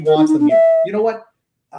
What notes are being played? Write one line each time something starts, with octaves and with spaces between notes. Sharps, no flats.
A#4
D#4
D#4
D4
E5